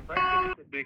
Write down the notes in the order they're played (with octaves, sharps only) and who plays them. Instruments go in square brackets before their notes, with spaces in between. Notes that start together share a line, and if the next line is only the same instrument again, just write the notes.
[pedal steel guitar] F#4